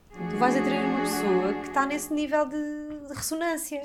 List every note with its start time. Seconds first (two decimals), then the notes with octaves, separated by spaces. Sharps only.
0.14 F3 A3 D4 F#4 G#4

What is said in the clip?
Tu vais atrair uma pessoa que está nesse nível de, de ressonância.